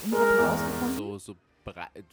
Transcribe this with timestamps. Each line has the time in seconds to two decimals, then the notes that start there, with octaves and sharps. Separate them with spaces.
0.12 G#3 A#4
0.38 E2